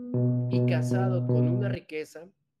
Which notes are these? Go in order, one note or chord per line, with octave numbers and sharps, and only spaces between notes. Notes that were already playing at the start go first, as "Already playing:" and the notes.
Already playing: B3
B2
B2
B2
B2